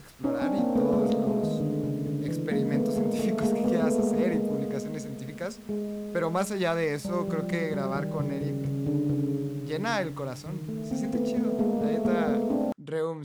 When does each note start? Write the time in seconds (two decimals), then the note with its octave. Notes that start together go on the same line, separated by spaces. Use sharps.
0.24 C#4 D#4
0.41 C4 D4
0.58 A#3 C4
0.75 A3 B3
0.93 G#3 A#3
1.09 A3
1.27 G#3
1.43 D#3
1.60 D3
1.83 C#3
2.06 D3
2.28 E3
2.51 G#3 A#3
2.73 A3 B3
2.96 G#3 A#3
3.19 A3
3.42 G#3 A#3
3.64 A3 B3
3.82 A3 B3
3.98 G#3 A#3
4.15 G#3 A#3
4.33 G#3 A#3
5.69 G#3
7.05 G3
7.27 F3
7.51 F#3
7.73 G3
7.96 D#3
8.19 C#3
8.41 C#3
8.65 C#3
8.86 D3
9.09 C#3
10.46 D#3
10.69 A3
10.91 A#3 C4
11.13 A3 B3
11.37 A3 B3
11.59 G#3 A#3
11.81 A3
12.05 G#3 A#3
12.27 A3 B3
12.50 C4 D4